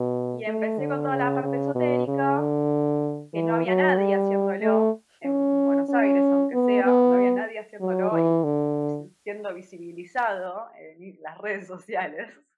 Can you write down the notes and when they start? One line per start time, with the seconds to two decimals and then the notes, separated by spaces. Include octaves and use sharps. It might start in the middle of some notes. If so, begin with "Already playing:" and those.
Already playing: B2
0.48 A3
0.79 D3
1.11 C#3
1.44 C#3
1.75 B2
2.08 C#3
2.39 D3
3.34 E3
3.67 F#3
3.98 G3
4.62 A3
5.25 C#4
5.89 C#4
6.54 B3
6.84 B3
7.81 F#3
8.12 E3
8.44 D3